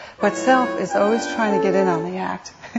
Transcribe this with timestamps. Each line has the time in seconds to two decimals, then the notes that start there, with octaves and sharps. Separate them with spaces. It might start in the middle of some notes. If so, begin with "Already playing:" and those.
0.21 A2 F#3 E4 F4 B4 C#5
0.90 B3 C#4 D4 F4 B4 G5
1.48 C#4 A4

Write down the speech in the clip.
But self is always trying to get in on the act.